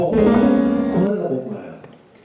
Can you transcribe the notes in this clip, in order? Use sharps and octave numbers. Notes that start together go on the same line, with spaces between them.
A3
G#3
A#3
B3
C#4